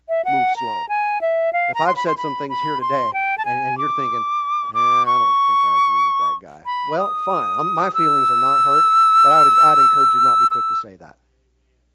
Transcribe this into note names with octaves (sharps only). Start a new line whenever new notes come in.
E5
F#5
A#5
G#5
E5
F5
A#5
C6
B5
C6
B5
B5
C6
G5
A5
G#5
D6
D6
C#6
B5
D#6
E6
E6